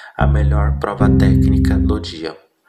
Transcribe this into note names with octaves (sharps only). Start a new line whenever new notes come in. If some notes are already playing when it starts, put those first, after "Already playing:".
C#2
C2 F2 C3